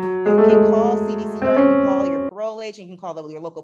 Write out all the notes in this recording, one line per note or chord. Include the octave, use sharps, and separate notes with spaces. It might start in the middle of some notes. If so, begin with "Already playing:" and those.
Already playing: F#3
G#3
A3
G#3
C4
C#4